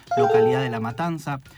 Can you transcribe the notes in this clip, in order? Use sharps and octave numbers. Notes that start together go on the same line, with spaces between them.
F5
G#4
G5
A4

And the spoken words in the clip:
localidad de La Matanza.